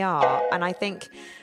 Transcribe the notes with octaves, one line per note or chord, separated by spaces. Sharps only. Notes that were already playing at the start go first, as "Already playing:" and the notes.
B4 D#5 F5 F#5 G#5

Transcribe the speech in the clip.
are and i think